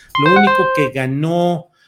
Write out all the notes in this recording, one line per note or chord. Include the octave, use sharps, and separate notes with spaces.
C6
C5
F#5
C5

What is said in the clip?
Lo único que ganó